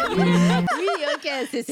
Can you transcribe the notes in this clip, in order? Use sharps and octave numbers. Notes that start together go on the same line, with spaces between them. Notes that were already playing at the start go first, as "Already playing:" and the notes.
F3